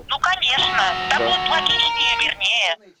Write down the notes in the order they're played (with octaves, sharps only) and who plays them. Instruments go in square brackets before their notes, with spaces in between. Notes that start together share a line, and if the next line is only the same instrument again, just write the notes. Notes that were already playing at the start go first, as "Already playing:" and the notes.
[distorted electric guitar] F#4 E5
A#4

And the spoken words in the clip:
Ну, конечно. Так Да. будет логичнее, вернее.